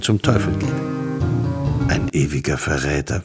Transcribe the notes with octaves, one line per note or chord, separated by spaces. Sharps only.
G2 D#3
C3 D#3
F2 A#2 D3 F3
C#3
C#2 A#2 D3
E1 B1 C#4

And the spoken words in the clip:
zum Teufel geht. Ein ewiger Verräter.